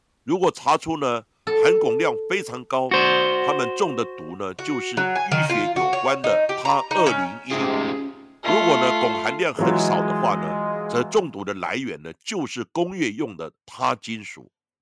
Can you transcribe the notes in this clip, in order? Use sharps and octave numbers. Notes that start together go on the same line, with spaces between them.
A4
F#4 C5
F#4
F#3
G#5
D#3
F4
F#4
C#5
D#4
G4
A#5
D#4
C#4
G#2 C3 A3 C#4 D#4 F4 G#4
A3 F4
E3 F#3 G#3 F4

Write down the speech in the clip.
如果查出呢含汞量非常高，他们中的毒呢就是淤血有关的他二零一；如果呢汞含量很少的话呢。则中毒的来源呢，就是工业用的铊金属。